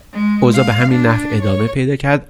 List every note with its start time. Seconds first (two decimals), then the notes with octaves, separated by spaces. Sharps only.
0.13 G#3
0.54 F5
0.92 D4
1.42 C#5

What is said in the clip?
اوضاع به همین نحو ادامه پیدا کرد.